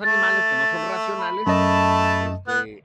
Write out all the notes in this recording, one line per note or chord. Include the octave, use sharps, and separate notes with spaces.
A3 A6
B5
F#2 A3 D#5 A5
B3 F#5